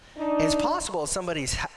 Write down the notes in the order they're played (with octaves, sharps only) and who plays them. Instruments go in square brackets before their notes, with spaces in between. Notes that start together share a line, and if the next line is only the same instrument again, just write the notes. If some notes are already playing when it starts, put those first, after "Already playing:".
[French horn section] D4 D#4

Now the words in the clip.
And it's possible somebody's